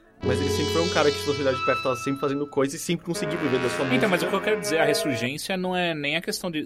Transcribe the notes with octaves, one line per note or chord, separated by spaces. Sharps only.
F#2 A3 E4 F#4 G#4
E6
F2 G#3
A#4 E5